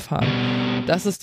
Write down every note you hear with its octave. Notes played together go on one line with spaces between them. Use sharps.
B2 G3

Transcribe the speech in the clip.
fahren. Das ist